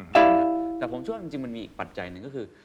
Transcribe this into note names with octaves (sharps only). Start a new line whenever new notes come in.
E4 G4 D5 E5 F5